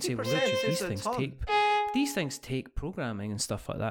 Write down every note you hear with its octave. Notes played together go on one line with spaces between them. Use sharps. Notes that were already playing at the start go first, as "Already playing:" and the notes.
C5
G#4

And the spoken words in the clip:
say, well, Richard, these things ton. take these things take programming and stuff like that.